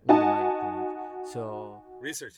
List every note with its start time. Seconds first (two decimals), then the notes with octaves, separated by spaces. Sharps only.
0.09 D#4 F#4 D#5 G#5 A5